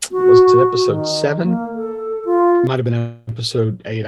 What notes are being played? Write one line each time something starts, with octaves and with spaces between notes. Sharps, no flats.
F#4
F#4
D#3
A#3
A4
F4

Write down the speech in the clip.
was it episode seven might have been episode eight.